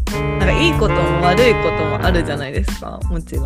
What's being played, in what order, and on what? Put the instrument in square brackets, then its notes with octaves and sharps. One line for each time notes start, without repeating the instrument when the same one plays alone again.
[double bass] C#2 D3 [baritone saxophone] G#3
[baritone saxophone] A3
F3
G#3
[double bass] B1 G#2
[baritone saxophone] D#2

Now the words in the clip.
なんかいいことも悪いこともあるじゃないですか、もちろん。